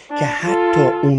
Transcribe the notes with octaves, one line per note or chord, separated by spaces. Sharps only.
D4
F4 A4